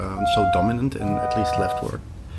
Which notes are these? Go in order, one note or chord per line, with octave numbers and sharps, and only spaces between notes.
F5
B4 D#5 F#5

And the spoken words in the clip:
um, so dominant in at least leftward